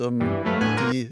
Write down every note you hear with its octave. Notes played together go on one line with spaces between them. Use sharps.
G2 E3 G3
F#3 A3 B4 F5
A2 D3 B3 G#5 F#6
A#3 F4 A#4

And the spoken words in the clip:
ähm, die